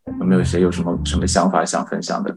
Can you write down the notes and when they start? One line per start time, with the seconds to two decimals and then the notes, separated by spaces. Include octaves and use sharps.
0.07 C4
0.25 C3
0.42 F2
0.59 F3
0.76 F3
0.93 D2
1.10 E1